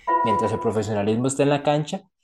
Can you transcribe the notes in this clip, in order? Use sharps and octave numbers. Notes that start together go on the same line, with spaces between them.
F4 B4 C5 E5 F#5 B5